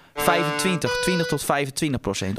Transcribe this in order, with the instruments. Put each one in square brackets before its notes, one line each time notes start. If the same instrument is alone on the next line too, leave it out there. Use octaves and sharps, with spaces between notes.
[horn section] D3
B4